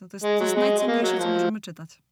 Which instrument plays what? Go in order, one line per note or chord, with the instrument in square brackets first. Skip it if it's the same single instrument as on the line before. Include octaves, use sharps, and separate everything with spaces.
[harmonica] G#3
F#3
G#3
G#3
A#3
F#3
F3